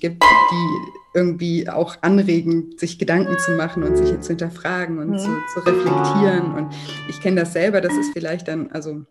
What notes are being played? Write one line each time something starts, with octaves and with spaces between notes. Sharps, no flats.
B5 C6
C#5
D2
B4
A#3 F4 F#4 A#4
D3 B3 C#4
D5
D4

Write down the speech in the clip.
gibt, die irgendwie auch anregen, sich Gedanken zu machen und sich zu hinterfragen und mhm. zu, zu reflektieren. Und ich kenne das selber, das ist vielleicht dann, also